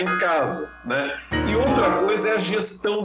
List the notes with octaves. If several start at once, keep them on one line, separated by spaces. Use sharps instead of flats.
D#6 F6 F#6 G#6 C7 D#7
A#1 D#2 D#3 A#6 F#7
A#1 G#3 C4 D5 G#5
D#4 A#4 C5 F5 A5 D6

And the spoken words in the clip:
em casa, né? E outra coisa é a gestão